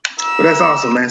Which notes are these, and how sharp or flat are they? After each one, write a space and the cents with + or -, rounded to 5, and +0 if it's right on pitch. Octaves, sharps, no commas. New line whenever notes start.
A#5 +35 E6 +0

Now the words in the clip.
but that's awesome, man.